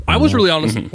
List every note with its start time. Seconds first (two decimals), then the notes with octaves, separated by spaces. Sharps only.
0.08 E2
0.27 G2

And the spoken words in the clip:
I was really honestly Mm-hmm.